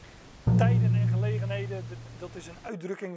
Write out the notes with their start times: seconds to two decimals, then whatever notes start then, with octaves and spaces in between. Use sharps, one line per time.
0.47 A#2 F3 F#3